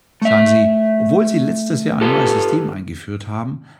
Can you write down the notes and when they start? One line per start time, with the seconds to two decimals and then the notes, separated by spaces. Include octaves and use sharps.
0.22 A3 E5
2.01 F4 G4 A4 B4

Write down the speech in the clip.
Sagen Sie, obwohl Sie letztes Jahr ein neues System eingeführt haben,